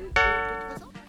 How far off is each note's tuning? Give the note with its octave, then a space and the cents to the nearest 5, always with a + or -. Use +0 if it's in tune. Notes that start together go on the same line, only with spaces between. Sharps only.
A4 +35 C#5 +40 F#5 +0